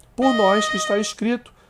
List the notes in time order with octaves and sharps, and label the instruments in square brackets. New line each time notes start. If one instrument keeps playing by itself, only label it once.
[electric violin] D#5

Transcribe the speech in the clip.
por nós que está escrito,